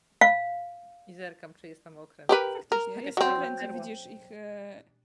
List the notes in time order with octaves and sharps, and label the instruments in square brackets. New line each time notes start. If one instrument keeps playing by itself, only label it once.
[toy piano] F5
[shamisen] G4 A#4 B4
A#4
F#3 C4